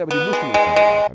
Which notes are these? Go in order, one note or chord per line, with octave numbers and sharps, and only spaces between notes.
B3
G#3
G#3
G#3